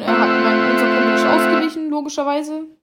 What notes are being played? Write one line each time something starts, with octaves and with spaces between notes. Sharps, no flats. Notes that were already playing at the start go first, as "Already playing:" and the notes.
A3 C4 F4 E5 F#5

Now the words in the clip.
Er hat, mein, unser Kumpel ist ausgewichen, logischerweise.